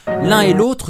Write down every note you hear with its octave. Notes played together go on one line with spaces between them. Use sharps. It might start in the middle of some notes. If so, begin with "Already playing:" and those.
F#3 D#5
D#3
D#3